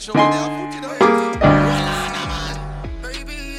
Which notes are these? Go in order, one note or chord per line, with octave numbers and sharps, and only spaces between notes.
D3 D#4 G#5 C6
G3 A#3 G#4 D6
D2 G2 D4 G4 D#5